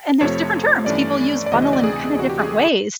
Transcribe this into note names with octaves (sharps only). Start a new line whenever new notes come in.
F2 C3 F3 A3 C#5
G2 E3 A3 C#4 D5
D5
D2 C3 E3 A3 C4 D#5
D#5
D5
G#4
D2 C3 E3 F#4
G4
G#4
A4